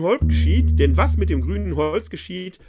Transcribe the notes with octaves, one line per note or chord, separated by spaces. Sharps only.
D#2 A#3